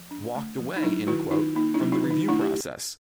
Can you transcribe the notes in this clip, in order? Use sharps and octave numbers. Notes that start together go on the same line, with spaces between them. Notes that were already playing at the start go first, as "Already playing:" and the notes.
Already playing: F3
D4
A3
F3
D#4
F#3 D4 E4
D#3 E4 F#4
D#3 D#4 F4
A#3 D#4
D4 E4
F#3
D#4 F4
D#3
D#4
A3 D4 E4
G4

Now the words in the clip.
walked away, end quote, from the review process.